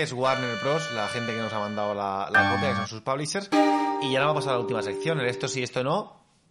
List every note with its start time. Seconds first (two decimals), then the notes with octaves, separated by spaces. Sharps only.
0.25 D5 F#6
2.34 G2 D5 F5 G5 A5 C#6 G6 G#6
3.52 D4 G4 A#4